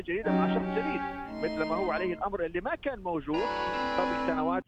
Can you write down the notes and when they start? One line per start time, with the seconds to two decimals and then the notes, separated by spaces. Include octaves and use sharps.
0.23 F#3 C#4 D#4 G4
0.61 C#4 G4
1.26 A3 D#4 C6
3.34 A2 D4 F#4 B4 G#5 A#5
3.74 C4